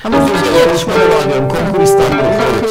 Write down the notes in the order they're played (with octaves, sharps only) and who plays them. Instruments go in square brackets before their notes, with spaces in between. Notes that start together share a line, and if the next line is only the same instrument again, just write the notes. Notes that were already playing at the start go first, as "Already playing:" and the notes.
[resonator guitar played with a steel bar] F#2 [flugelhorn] C#4
[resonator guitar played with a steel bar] G2
[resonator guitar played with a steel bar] E3 [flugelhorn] B4
[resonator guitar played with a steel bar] G3 [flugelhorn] A4
[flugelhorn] G4
[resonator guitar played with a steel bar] G3
A3
G3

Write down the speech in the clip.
Ama Özür bütün yarışmalar diyorum. Konkur İstanbul. Konkur Evet.